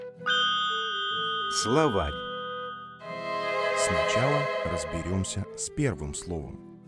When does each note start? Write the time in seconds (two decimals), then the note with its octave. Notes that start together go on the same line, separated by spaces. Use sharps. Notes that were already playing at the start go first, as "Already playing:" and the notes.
0.26 D#6 F#6 G6 G7
3.03 G#4 C5 D#5 E5 C6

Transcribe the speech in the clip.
Словарь Сначала разберемся с первым словом–